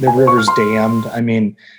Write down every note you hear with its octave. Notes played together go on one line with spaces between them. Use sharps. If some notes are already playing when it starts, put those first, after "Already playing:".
G#5
C5
C#6
F6
C6